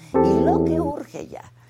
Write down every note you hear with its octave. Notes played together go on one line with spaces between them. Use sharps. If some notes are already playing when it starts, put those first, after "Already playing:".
E2 C4 G4 A4